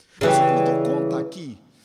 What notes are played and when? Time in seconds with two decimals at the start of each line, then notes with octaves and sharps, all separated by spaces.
0.21 C#3 E3 G3